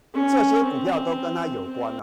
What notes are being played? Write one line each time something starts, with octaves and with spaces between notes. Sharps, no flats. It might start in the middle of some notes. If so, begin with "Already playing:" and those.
C#4
C4
C4